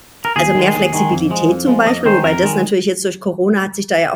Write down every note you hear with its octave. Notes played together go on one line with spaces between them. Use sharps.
A#4
D#2 G#4
D#3 G#3
D#2
D#3 G#3
F2
F3 G#3
F2
F3 G#3
F2 D#5
D#3 G#3 C5
F2 A#4
D#3 G#3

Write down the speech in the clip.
Also mehr Flexibilität zum Beispiel, wobei das natürlich jetzt durch Corona hat sich da ja